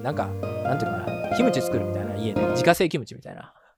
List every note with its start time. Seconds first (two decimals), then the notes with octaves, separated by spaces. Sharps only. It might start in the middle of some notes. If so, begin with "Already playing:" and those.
Already playing: A#3
0.11 G2
0.43 A#2 D#5
0.65 F5
0.75 F3
0.86 F5
1.07 F3 D#5
1.24 G5
1.31 F5
1.40 F3 D#5
1.71 G2
2.03 A#3
2.36 F3 D#4
2.42 F4
2.50 D#4